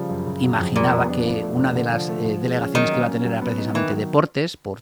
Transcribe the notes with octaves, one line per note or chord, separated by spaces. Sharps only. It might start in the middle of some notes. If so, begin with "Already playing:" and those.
Already playing: C#3 F3 G3
F#2
C#3
F#3
F2
A#2 G3
B3
D4
F3
A3
C3
D3
F3
A3
F3
G#3
C#4
D#3 F#3
A#3
C#4
F#3
B3
D#4
D#3 E3
F#3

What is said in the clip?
imaginaba que una de las eh, delegaciones que iba a tener era precisamente deportes, por